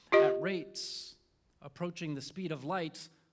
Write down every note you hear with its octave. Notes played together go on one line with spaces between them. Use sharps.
F4 G4 D#5